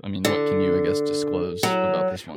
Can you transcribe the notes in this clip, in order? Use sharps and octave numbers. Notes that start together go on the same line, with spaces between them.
D3
F#3